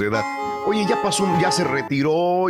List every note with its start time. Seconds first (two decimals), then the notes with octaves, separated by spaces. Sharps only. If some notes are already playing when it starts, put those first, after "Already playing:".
0.14 C#4 C6
0.38 G#4
0.61 C#4
0.85 G#4 A5
1.08 C#4
1.20 C6
1.28 A5
1.31 G#4
1.36 G#5
1.45 A5
1.55 E4